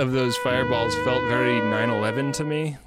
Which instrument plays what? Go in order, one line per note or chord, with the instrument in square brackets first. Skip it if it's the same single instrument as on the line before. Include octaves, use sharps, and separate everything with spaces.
[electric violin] B4
[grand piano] G#1 D#2
D4 D#4